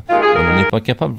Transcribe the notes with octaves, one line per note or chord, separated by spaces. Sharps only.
D#2 D#3 G#3 F4
G#4
A#4
D#3 G#3